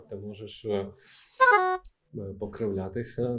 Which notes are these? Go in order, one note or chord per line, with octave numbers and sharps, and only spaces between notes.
C5
B4
G#4
F#4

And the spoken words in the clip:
ти можеш е, е, покривлятися